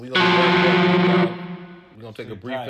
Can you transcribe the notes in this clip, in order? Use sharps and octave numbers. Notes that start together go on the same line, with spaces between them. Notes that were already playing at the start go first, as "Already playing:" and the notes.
F3 F#3